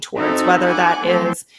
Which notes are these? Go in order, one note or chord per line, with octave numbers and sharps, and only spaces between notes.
C4 D#4 E4 F#4 A4
F#5 G#5 D6
F#3 A3 C4 A4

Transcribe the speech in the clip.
towards, whether that is